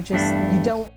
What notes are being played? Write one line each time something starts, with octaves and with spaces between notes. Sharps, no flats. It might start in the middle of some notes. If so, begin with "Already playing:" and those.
E2 G2 A3 D4